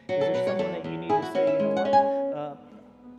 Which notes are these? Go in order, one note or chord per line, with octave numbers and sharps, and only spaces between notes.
F#3 F#4
A4
B2 B4
C#5
E2 A4
E2
E4 G#4
F#4
C#4 F#4
E5
G#3
F#5
C#4
G#5